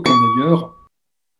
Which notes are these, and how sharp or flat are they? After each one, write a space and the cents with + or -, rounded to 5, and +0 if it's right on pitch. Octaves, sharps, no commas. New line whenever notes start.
C#6 +35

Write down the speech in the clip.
comme d'ailleurs